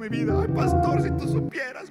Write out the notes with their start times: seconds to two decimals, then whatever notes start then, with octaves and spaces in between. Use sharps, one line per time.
0.10 C3 D#3
0.29 E2 G4
0.48 C#3 E3
0.62 F#4
0.67 E2 F4
0.86 C#3 E3
1.04 E2
1.24 C#3 E3